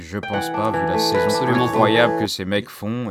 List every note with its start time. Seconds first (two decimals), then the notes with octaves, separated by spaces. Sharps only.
0.23 G5
0.33 E3 F#5
0.54 D4
0.74 E3
0.94 A3
1.14 E3 B4
1.34 D4
1.54 E3 C#5
1.74 A3
1.95 E3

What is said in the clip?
Je pense pas, vu la saison incroyable que ces mecs font.